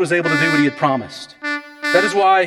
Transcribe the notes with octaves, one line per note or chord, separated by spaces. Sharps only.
D4
D4
D4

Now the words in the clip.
was able to do what he had promised. That is why